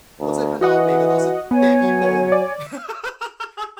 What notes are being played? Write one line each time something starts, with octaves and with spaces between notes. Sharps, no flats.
D2
E3 F#4 D#5 F#5
B3 C#5 G#5
F#3
D5